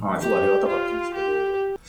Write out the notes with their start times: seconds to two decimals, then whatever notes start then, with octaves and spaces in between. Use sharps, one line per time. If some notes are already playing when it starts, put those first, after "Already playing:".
0.21 G4
0.68 F4
1.15 G4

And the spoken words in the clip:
はいすごいありがたかったんですけど、